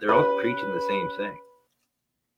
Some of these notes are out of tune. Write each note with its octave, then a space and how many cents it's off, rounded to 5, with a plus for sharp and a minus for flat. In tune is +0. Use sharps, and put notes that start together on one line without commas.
C#4 +25 G4 -15 B4 -10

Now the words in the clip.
They're all preaching the same thing.